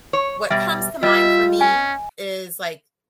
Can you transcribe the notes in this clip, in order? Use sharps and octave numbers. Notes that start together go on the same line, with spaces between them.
C#5
B2 G3 E5
G3 F4 D#5 E5
C#4 G#5